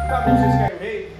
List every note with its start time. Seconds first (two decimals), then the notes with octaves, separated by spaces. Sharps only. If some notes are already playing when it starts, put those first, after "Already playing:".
Already playing: D2 F5
0.09 G5
0.26 C3 G3 B3 A5
0.43 A5